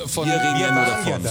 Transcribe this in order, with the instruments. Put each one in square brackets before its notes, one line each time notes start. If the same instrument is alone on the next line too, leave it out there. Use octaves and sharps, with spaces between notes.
[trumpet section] C#4 F#4 F#5
F#5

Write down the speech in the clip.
von, Wir reden wir ja nur waren davon. ja da.